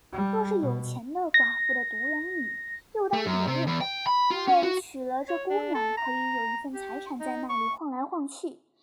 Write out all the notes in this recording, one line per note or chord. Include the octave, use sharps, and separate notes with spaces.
G3
B2
A#6
A3
F#2
C3
E2
G5
B5
F4
C#4
F#4
C#5
D4
A4
A#5
G4
D#4
C#6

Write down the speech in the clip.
若是有钱的寡妇的独养女，又当别论，因为娶了这姑娘，可以有一份财产在那里晃来晃去；